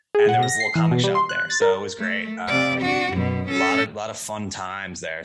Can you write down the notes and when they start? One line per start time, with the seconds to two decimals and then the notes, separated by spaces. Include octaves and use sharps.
0.15 G#4
0.29 F#5
0.43 A#6
0.60 C7
0.75 E3
0.91 B2
1.04 G3
1.15 C6
1.29 F#6
1.50 A6
1.62 A#4
1.98 A3
2.47 C3 D5
2.81 D4 F#4
3.12 F#2 B2
3.48 C#4 A4